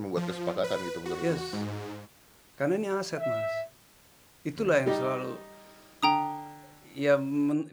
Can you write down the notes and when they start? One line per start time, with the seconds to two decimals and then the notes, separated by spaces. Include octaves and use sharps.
0.17 F3
0.64 B4
1.06 F#4
1.53 G#2
3.16 E5
4.86 G3 D#4 G4
6.03 D3 G5 A#5 D#6